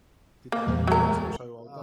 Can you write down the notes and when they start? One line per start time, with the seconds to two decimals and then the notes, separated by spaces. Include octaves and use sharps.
0.52 A#3
0.67 E2 A#2 G3
0.87 F#3 A#4
1.03 D2 G#3 A3